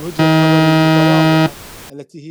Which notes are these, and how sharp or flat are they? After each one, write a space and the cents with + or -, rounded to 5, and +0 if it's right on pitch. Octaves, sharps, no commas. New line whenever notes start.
D#3 +35